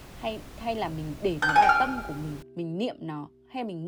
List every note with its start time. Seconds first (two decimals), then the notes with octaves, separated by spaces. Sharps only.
1.42 G6
1.49 F#6
1.56 G#5
1.62 G5
1.69 F6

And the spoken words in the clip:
hay hay là mình để nó vào tâm của mình mình niệm nó hay mình